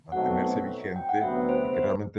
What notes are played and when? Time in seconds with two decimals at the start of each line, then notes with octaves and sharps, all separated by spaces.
0.12 B1 B2 F#3 A3 C4 F#5
0.96 G5
1.09 F#5
1.21 D2 C3 F#3 B3 E5
1.49 C5
1.76 B4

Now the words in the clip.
mantenerse vigente y que realmente